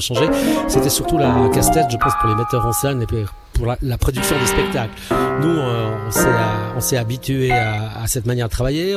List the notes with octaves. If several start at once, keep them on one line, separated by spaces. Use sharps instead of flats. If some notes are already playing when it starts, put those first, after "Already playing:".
A#4 C5 E5
C#4
A#3 D#4
C#5
C4 E4 G4
F4
E2
G4
B1
F5
G#5 D6 D#6 F#6
G3 A#4
C2
F3 D#4 A#4
F#5 C7